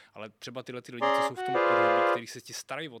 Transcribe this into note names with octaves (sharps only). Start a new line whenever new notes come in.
C#4 G#4 D5 A#5 C6
F#4 F#5
F4 G#4 B4 C5 D5 F5